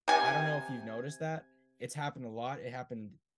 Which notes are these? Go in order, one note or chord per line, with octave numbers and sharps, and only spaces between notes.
C3 G#5